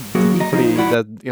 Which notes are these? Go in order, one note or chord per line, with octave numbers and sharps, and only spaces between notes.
F#3 A#3 F#4 G#4 A#4
D#5 A#5
F3 D#4 F4
E4 F#4 D5 F#5 B5